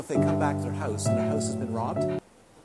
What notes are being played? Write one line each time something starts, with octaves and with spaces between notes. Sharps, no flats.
G2 D3 G3 E5
A2 F#3 E5
D3 F#3 E5